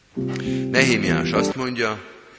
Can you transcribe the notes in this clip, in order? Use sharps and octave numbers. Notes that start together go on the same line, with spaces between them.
C3 G3 C4 F4
C3 G3 C4 F4
E3 G3 B3 F4
E3 G3 B3 F4
G3 D4 A4 D5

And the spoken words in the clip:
Nehémiás azt mondja,